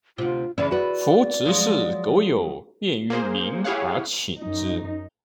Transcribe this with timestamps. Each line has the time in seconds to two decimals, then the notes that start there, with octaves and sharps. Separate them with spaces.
0.18 D2 C3 F4
0.58 C#3 E3 C#4 E4 D5
0.71 F#4 B4 D5
1.46 F3 F#3 G#3
3.10 A#3 G#4 C5
3.64 E4 G4 G#4 C#5 F5 F#5
4.38 F#2 D#4